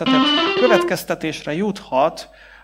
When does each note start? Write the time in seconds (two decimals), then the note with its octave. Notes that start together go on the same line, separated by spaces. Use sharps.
0.07 C4
0.22 D4
0.37 E4
0.47 G4
0.57 G4
0.67 F4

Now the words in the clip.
következtetésre juthat,